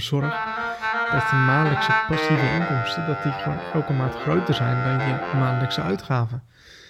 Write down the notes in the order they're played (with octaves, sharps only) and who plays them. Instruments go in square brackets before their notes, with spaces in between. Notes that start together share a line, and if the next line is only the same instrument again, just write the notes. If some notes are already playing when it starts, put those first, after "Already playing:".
[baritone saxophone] A#3
A3
A3
A#3
A3
A#3
A#3
A3
G3
A3
A3
D#3
A2
G2
G2
F2
G2
A2
A#2
C3
C3
A#2
G2
A2
G2
F2
G2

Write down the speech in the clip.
zorg dat je maandelijkse passieve inkomsten, dat die gewoon elke maand groter zijn dan je maandelijkse uitgaven.